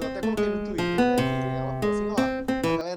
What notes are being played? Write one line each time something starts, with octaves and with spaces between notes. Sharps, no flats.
C4
A3
G#3
F3
B3
C3
G#3
C4
C4
E3